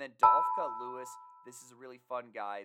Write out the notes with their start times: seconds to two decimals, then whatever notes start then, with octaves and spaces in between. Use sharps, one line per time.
0.23 A5 B5 E6